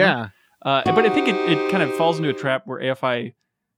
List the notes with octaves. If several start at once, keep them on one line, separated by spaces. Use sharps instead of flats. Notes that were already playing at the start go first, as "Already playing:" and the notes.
D#4 F#4 G4 C5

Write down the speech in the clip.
Yeah. Uh, but I think it, it kind of falls into a trap where AFI